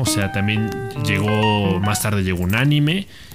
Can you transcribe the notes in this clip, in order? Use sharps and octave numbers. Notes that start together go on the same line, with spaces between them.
D#4
G5
G4
D3
C5
A#5
F3
F#5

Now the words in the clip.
O sea, también llegó más tarde llegó un anime